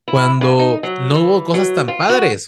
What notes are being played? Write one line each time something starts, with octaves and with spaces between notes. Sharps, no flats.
E4
G2
D#4
F#3
E3
F#3
F4
F#4